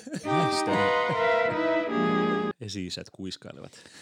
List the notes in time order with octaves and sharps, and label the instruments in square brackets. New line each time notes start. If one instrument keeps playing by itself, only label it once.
[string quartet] D#4 G4 G5 D6
B4 D#5 F5 F#5 A#5 C6
A#4 B4 E5 F5
D#4 E4 B4 E5
F3 G#3 A#3 D4 G4 G#4